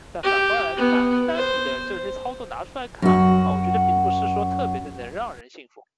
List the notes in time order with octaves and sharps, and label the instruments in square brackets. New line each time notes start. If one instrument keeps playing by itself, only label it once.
[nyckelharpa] G4
B3
C5
[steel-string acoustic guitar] F#2 F#4